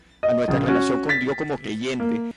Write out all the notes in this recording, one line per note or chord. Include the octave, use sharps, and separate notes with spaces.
D#5
A#1 C#3
C#4 F#4
A6 B6
A#3